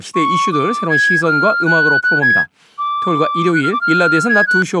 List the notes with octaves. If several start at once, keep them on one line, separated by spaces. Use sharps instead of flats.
C#6
D6
G#6
D6
F6
F#6
F#6
G#6
D6
F#6
F6
D6
F6
G#6
F#6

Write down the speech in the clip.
시대 이슈들 새로운 시선과 음악으로 풀어봅니다. 토요일과 일요일, 일라디오에서는 낮 2시